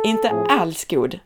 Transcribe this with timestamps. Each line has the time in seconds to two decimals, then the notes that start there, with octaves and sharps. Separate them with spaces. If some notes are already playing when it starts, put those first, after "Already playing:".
Already playing: A4
0.29 A2 F3 A3 C4 G#4